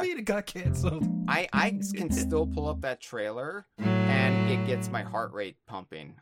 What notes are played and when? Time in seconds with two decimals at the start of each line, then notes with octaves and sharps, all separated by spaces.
0.65 E1 F2 C3
1.01 F3 G#3 A#3 D4
1.54 G3 G#3
2.09 D#2 G#3 A#3 C4
3.79 A2 F#3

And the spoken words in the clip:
do you mean it got canceled? I I can still pull up that trailer and it gets my heart rate pumping.